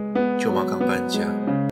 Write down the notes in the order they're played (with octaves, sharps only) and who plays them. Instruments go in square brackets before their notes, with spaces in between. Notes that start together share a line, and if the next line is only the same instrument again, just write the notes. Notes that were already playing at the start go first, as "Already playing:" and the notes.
Already playing: [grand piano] G#3
B3
F#3
B3
G#3
C#3